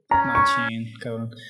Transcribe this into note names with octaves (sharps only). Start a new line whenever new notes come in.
C#4 A#5
C#6